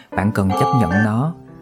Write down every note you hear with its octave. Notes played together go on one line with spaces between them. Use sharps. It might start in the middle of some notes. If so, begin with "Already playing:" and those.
D4 B4
C4 A4 F#5 G#5 D6
D4 C#5 F#5 G6 A6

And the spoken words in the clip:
bạn cần chấp nhận nó.